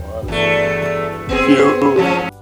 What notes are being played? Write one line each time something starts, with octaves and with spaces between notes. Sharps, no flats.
E2 A3
B3 C4 G#4
G#2 F3 C#4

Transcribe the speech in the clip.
anos que eu